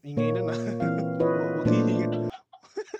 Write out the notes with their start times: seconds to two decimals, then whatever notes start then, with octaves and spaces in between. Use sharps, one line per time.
0.17 A#2 A#3 C#5
0.80 E3 C4 F5
1.20 E4 F4 B4 C#5 D#5
1.65 A#2 A3 D4 C5 D5